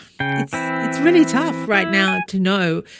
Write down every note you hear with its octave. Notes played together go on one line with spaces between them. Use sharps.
C#3 G5
E3 C4 E4
E4
G#5